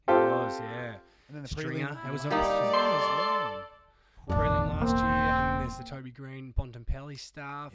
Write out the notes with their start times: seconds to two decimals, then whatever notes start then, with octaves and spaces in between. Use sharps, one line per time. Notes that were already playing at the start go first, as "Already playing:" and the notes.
0.08 C4 F4 G4 A4
1.94 E4
2.30 G3 A#3 D#4 D5
2.74 A4 C6
4.30 E1 A1 F2 D4
4.81 A#3 C4